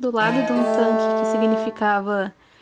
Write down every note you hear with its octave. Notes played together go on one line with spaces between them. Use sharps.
E3 D#4
A3 G4